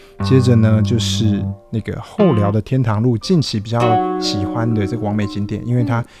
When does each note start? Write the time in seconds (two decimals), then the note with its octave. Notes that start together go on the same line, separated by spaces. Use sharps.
0.20 G2
2.20 F3
3.80 F#3 D#4 F#4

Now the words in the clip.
接着呢，就是那个后寮的天堂路，近期比较喜欢的这个完美景点，因为它